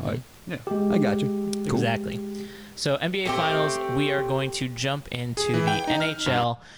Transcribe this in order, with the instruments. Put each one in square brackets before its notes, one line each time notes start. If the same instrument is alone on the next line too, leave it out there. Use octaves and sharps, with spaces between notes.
[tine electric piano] G#3 G4
[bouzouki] A3 C4 G4
[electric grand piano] G#4
E3
G5
D#4
F6
G2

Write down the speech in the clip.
like, yeah, I got you. Cool. Mm-hmm. Exactly. So, NBA Finals, we are going to jump into the NHL